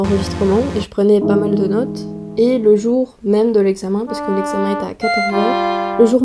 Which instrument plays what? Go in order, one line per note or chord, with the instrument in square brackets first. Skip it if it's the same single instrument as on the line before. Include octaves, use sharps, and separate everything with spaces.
[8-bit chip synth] E2 G2 F3
[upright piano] G#2 E3 G#3
[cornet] D4
[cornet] F5 [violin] C7
[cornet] G3 [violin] F4